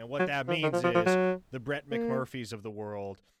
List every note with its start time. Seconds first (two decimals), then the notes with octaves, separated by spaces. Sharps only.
0.19 F#3
0.48 F3
0.63 D#3
0.73 F3
0.84 F3
0.95 F3
1.06 F#3
1.91 A#3